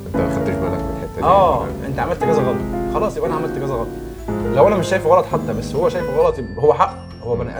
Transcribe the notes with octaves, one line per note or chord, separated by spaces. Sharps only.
C#3 E3 A3 C#4 B4
A#4
A4
D2 C#3 F#3 A3
C3 F3 G#3 G#4
G4
F4
C#3 F3 A#3 D#4 F#4
G#2 F3 G#3
A#4
C5
C5
D#2 D#3 G#3 B3
B4
B4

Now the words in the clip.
أنت ما خدتش بالك من الحتة دي. آه. أنت عملت كذا غلط. خلاص يبقى أنا عملت كذا غلط. لو أنا مش شايفه غلط حتى بس هو شايفه غلط يبقى هو حق هو بني